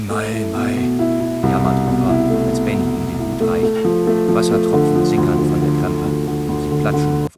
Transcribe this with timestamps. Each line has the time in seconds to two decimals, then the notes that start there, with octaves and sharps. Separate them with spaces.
0.10 A3
0.33 E4
0.54 B2
0.77 B2
0.99 E4
1.20 E4
1.43 C2
1.64 C2
1.87 B2
2.08 E4
2.30 A3
2.52 B2
2.75 B2
2.96 B2
3.19 E4
3.40 A3
3.63 A3
3.84 F3
4.07 A3
4.28 F3
4.51 A3
4.73 D3
4.95 F3
5.17 D2
5.38 D3
5.61 D3
5.83 D3
6.05 D2
6.27 D3
6.48 D2
6.71 D3
6.93 D3